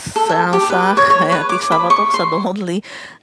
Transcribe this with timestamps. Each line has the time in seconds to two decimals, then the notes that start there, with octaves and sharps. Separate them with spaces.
0.16 A4
0.29 A4
0.53 G4
0.70 B4
0.97 C#5
1.10 C#5
1.32 B4
1.49 D6
1.72 B5
1.90 C#6
2.14 C6